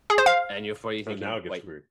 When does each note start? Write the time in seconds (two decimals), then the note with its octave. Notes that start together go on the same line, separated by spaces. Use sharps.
0.10 G#4
0.18 C5
0.26 F5